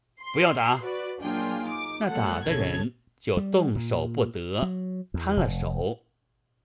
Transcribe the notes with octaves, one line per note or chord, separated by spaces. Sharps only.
C6
F#4 B4 D5
F#3 A#3 D4 F4 G#4 G5
D#4 D6
F#3 G#3 A#3 A4 F#5
A#1 E2 C#3 A4 G#6
G3
A#2
F#3
E2
F1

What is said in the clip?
：“不要打。”那打的人就动手不得，摊了手。